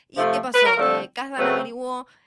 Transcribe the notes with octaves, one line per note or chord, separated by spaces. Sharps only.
C3 F3 A3
B4
A#4
D3 F3 A3 C4 A4
C#3 F#3 A3 C4 B4